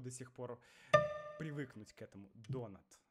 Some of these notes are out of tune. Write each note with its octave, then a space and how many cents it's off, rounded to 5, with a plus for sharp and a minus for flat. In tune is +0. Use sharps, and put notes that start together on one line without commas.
D5 +35